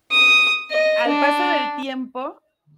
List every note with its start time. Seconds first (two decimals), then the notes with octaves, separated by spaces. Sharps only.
0.12 D#6
0.71 D#5
1.07 D4